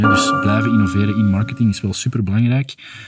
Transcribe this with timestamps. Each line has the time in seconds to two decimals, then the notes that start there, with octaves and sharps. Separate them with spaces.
0.03 C#4 D6 F6